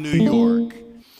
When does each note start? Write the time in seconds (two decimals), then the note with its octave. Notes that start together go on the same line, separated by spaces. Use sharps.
0.13 E3
0.20 A3
0.26 D4
0.33 A#3